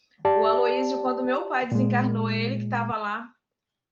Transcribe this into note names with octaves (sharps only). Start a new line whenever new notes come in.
G4 D5 A5
A#2 G#3